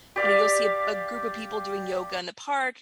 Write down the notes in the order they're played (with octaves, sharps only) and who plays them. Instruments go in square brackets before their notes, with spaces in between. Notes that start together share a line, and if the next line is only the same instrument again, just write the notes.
[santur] G4 D5 F5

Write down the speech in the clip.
You know, you'll see a, a group of people doing yoga in the park.